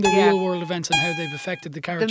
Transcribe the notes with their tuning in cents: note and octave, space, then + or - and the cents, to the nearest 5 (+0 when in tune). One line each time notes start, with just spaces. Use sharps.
G#5 +45
G#5 -40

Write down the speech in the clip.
The Yeah. real world events and how they've affected the characters.